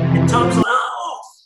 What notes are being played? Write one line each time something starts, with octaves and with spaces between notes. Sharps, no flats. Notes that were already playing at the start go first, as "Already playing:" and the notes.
Already playing: F2 C3 E3
A2 F3 C4 F4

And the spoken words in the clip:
And Tom's like, oh,